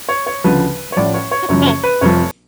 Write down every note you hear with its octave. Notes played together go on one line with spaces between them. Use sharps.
C#5
C#5
D2 C#3 F3 B4
C#5
A1 A2 F3 D5
C#5
C#5
F#1 F#2 C#3 F3 C#5
C#5
B4
F1 F2 F3 C#5